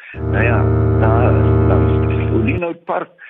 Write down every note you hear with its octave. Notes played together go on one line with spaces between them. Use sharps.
D#2 A2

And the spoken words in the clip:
Nou ja, daar dan Ulino Park